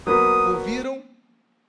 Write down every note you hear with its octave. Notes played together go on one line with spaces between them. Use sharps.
F#3 A#3 B3 D#6